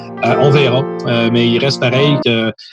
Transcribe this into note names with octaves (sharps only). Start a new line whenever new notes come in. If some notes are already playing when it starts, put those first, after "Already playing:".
Already playing: A#2 F3 G4
G4
A#2 F3 A4
A#2 F3
A#2 F3 F4
D#4
D4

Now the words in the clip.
Euh, on verra. Euh, mais il reste pareil que